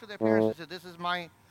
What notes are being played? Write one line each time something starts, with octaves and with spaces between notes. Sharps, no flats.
A2